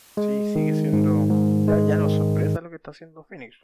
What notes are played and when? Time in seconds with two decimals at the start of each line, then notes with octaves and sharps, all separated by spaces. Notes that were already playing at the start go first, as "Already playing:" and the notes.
0.17 G#3
0.55 D#3
0.93 G#2
1.30 G#2
1.68 G#3
2.05 D#3